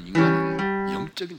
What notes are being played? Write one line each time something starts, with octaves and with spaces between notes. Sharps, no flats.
E3 G3 C#4 G4
G3